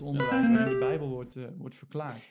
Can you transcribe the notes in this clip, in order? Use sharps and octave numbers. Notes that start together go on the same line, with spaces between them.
B4
C4
A#3
A3
G4